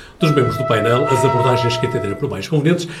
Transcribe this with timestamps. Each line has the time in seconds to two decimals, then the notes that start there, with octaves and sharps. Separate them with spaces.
0.21 E5
1.07 A#5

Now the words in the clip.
dos membros do painel as abordagens que entenderem por mais convenientes.